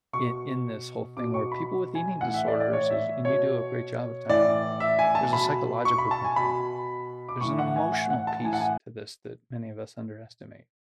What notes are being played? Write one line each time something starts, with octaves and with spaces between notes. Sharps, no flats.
B2 C#6
B2 D6
C#6
B5
G#5
A2 E3 F#5
E5
D5
D5
C#5
E5
B2 C#5
A2 E3 D5
E5
G#5
A5
B2 B5
C#6
B5
A5
G#5
B2 B5
D6
A2 E3 C#6
F#5
G#5
F#5
F#5
A5
A2 E3 G#5
F#5
G#5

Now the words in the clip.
in, in this whole thing where people with eating disorders, and you do a great job of talking about, there's a psychological component. There's an emotional piece to this that many of us underestimate.